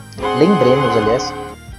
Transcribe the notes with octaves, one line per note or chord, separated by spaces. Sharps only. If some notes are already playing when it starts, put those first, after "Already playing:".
C4 D4 G#4 F#5 C6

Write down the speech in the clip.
lembremos, aliás,